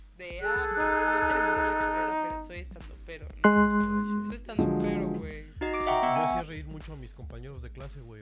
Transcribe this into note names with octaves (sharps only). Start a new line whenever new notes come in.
G#4 A4 F#6
D#4
G#3 C6 F#6
D3 F3 F#3 G#3
D#4 F#4 D#5
D6 D7
D#5 E5 F#5 G5 A#5 C#6
B3 E5 F#5 C#6 E6 C#7
G#5